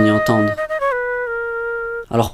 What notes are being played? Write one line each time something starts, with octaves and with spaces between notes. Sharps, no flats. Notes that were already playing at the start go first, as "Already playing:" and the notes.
Already playing: D#5
D#5
D#5
C#5
B4
A#4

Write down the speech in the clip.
ni entendre. Alors